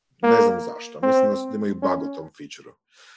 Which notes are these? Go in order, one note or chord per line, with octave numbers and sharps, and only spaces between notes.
A#3
C4
C#4